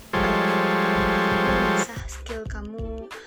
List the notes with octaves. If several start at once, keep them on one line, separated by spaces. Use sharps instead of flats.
F3 G3 G#3 A4 C5 C#5